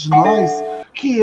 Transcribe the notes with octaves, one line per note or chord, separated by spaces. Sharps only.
F#5 G#5 C6 D6
D4 A4 E5